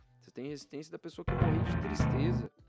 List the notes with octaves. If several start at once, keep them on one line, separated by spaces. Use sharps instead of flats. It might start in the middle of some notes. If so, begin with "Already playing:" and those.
F1
F#2 A#2 D#3 F3
A1 E2 A#2 F3
D2
D2 B2 D#3 A3